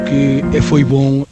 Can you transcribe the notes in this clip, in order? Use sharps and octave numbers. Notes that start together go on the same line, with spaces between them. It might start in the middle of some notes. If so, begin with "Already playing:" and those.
Already playing: G2 G3 A#3 F4 C5 D#5
G2 F3 A#3 F4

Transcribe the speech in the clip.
que foi bom